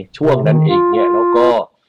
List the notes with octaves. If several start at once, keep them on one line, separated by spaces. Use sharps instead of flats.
C3
D#3
F4
F4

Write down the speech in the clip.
ช่วงนั้นเองเนี่ยแล้วก็